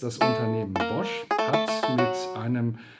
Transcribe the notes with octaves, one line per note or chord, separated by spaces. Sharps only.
A3 A4
A4
A#3 A#4
G#4
A3 A4
A3 A4
A3 A4
A3 A4
F#3 F#4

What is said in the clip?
Das Unternehmen Bosch hat mit einem